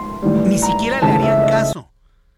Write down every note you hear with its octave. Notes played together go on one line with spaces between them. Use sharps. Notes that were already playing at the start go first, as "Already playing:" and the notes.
Already playing: C6
A2 E3 G3
A#5
C#3 E3 A3 C4 A5
E5
D#5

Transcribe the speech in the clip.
Ni siquiera le harían caso.